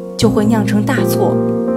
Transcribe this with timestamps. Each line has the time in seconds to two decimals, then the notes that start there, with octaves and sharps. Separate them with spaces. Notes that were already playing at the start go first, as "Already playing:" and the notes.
0.22 A#2 G#3 C4